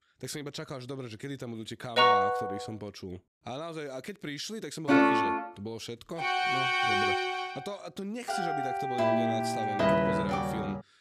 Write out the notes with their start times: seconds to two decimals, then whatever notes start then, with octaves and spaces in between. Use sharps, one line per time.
1.96 B4 D#5 F#5 A#5 C#6 F#6
4.88 A3 C#4 D4 F4 A4
6.19 F#4 F#5 G5
8.28 G4 F5 F#5
8.98 A#2 E4
9.79 D#1 C#3 E4 B4 D#5 D#6 A#6
10.29 F#3 D5 G5 D6